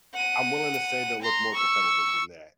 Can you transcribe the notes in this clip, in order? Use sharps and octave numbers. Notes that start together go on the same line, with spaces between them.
F#5 D#7
A#5 C6
C#6 E6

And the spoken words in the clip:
I'm willing to say they'll look more competitive than that.